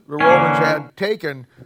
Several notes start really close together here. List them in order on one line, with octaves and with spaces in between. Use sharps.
C#4 A#3 D3 E3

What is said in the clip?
The Romans had taken